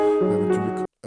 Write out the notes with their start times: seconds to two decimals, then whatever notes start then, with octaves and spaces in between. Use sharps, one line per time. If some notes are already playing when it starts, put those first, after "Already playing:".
Already playing: D#4 G#4
0.21 F#3
0.50 F#4